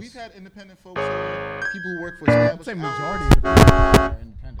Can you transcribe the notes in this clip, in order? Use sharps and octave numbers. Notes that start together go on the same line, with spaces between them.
G#1 G#4 C#5
G6 G#6
E2 A#2 D4 B4 D5
G#4
A3 C#4 F#4 G#4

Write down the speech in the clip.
we've had independent folks here, people who work for I'd established say majority outlets, of the people we've Uh, had are independent.